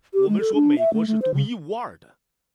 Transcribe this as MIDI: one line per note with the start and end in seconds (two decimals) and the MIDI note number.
0.14 0.28 67
0.29 0.38 56
0.40 0.54 69
0.55 0.75 62
0.78 0.92 76
0.93 1.05 57
1.07 1.20 57
1.22 1.31 72
1.34 1.42 49